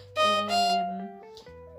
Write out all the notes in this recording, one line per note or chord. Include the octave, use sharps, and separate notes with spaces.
D#5
F5